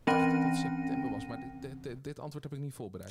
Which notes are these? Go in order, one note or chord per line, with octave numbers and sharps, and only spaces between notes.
E3 C4 C#4 G5 A#6 D#7